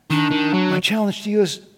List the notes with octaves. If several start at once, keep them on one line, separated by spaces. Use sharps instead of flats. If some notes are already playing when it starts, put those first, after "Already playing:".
D#3 D4
D#3
F#3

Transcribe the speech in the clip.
My challenge to you is